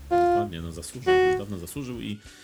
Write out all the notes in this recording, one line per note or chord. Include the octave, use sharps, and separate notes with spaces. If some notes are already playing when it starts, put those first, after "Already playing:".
F4
F#4